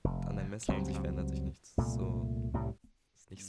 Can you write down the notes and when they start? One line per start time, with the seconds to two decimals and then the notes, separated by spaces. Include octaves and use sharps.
0.04 F1
0.69 C#2 F#3 G3 C4
1.78 C2 A#2 A3
2.54 C2 A2 G3